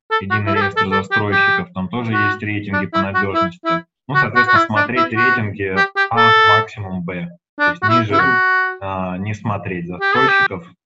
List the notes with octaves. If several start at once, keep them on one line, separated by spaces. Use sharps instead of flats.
A4
F#4
E4
A4
G4
A4
A4
G4
G4
F#4
D4
E4
F#4
E4
E4
F#4
F#4
F#4
E4
D4
E4
F#4
G4
G4
A4
D4
F#4
E4
E4
F#4
G4
A4
G4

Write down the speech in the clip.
единый реестр застройщиков, там тоже есть рейтинги по надежности. Ну, соответственно, смотреть рейтинги А, максимум Б. То есть ниже mm-hmm. а, не смотреть застройщиков.